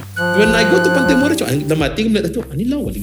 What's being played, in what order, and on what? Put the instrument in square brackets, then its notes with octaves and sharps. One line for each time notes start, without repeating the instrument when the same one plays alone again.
[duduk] F3 [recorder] F#6